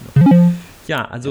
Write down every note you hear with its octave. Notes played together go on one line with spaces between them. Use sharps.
C#3
F3
C#4
F3